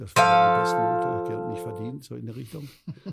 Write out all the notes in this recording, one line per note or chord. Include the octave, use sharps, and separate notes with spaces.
F3 A4 F5